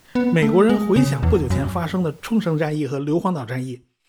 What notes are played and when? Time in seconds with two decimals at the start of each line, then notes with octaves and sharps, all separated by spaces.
0.15 B3
0.42 A3
0.69 G#3
0.96 C#3
1.23 E2
1.50 F#2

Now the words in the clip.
美国人回想不久前发生的冲绳战役和硫磺岛战役，